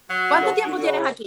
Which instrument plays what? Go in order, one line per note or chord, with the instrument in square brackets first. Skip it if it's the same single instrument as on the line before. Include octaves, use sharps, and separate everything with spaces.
[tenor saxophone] F#3 [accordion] F#4
[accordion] F#4